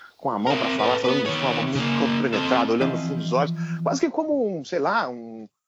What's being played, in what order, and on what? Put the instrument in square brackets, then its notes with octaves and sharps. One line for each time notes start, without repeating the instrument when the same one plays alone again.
[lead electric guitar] C4 A#4
A4 B4
B3 B4
D#3 C#5
C#3 A#3
C4 A4
[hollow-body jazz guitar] E3 F3 C4 E4 D#5 F5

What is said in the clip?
com a mão para falar, falando de forma muito compenetrada, olhando no fundo dos olhos, quase que como um, sei lá, um,